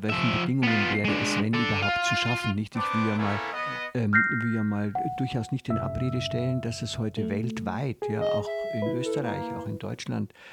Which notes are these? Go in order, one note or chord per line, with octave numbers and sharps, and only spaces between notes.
F3 E5
B3 F4
G#3 D4
A4 D5
F4
B3 C4 D4 D6
A#3 B3 C#4 E4 A4
B3 D#5
F6 G6 A#6 C7
F#5
F#1 A2 C3 E5
A3
G#4
D#5
E5
E4 B4
A4
A#3